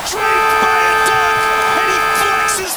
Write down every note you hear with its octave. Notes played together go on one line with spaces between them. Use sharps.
G#4 A4 G5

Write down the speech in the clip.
draped by a duck, and he flexes